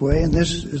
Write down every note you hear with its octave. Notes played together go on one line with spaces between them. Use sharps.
C3
C#3
D3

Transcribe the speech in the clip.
way, and this is